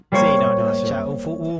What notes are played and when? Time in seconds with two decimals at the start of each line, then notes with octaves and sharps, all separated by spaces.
0.12 G3 A#3 C5 C#5